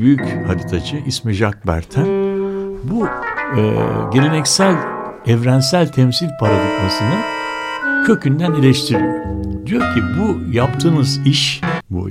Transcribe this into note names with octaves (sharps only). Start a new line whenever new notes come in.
G#1 B2 E3 F3 F4 A#6
G3
B2 C#4
A4 A#4
D4 B4
D2 A2
B1 F#3 C4 G#5
A#1 B2 G#3 A3
E5
D#4 A4 A#4 C5 D5 B5
C#4 F#6
D4
D#4 A4
B2 A#3 D#4 B4 E5
D2 G2 G3
F2 B3 D#5 F5
G2 A#2 F#4
C#3 C#4
C2 D3 E3 F3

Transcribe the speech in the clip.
büyük haritacı ismi Jacques Bertin bu e, geleneksel evrensel temsil paradigmasını kökünden eleştiriyor. Diyor ki bu yaptığınız iş, bu